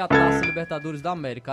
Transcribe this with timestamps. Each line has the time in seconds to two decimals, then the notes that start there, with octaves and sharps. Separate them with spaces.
0.10 C#2 A4 G#6
0.43 D7